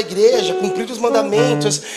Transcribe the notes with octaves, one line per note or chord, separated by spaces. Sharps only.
F#4
C#4
D3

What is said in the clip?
igreja, cumprir os mandamentos.